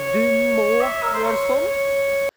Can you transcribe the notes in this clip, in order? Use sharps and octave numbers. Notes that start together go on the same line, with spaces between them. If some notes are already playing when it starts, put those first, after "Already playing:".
Already playing: C#5
E5
A#4
C5
C#5
C#5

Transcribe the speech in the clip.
du må gjøre sånn